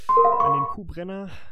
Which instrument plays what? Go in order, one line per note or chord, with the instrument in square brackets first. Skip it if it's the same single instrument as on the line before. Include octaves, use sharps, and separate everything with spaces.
[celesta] C6
A#4
F5
B5
C#6